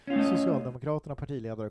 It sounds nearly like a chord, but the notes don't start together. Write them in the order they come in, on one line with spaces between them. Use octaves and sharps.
C#4 F4 D#4 A3 D#5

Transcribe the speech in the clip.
Socialdemokraterna, partiledare.